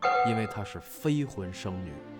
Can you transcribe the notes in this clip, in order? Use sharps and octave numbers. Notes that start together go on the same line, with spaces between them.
B4 F#5 G5 D6 D#6